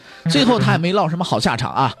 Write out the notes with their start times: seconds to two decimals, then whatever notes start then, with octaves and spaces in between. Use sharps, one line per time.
0.26 E3
0.36 D3
0.46 D3
0.58 C3